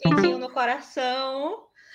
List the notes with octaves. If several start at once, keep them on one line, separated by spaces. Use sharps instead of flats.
E3
D4
G3
F4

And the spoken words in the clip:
quentinho no coração,